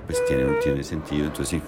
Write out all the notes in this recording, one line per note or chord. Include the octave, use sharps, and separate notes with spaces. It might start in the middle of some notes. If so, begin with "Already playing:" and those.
B4
A#4
B4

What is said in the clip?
pues tiene, tiene sentido, entonces